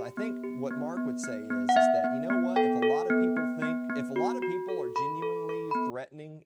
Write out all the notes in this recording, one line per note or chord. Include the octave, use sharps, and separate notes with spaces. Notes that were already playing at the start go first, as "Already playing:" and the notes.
Already playing: G4
B3
G4
B3
B3
B3
B3
F#5
B3 E5
B3
B3
A4 G5
A4
B3
B3
B3
B3
F#4
F#4
A4
A4 B5
A4
A4
B5
B3